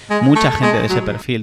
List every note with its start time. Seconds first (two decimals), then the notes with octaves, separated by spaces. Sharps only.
0.10 G#3
0.36 A3
0.63 G#3
0.89 F#3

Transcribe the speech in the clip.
mucha gente de ese perfil.